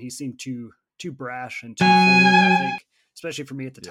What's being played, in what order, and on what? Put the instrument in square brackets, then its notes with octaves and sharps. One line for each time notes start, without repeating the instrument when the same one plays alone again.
[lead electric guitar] F#3 [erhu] G#5